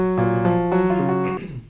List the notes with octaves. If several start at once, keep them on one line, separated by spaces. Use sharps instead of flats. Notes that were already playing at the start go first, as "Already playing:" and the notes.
Already playing: F#3 F#4
A#2
F3
F#3 F#4
F4
C#3
F#4